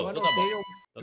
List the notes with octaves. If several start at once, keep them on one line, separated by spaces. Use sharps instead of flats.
B5